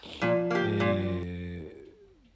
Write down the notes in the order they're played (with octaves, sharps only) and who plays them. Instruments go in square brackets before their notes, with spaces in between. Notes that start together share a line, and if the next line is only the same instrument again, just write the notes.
[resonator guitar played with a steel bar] A#2 [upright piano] F3
[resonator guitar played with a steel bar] A#3 G4
A#2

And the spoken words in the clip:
えー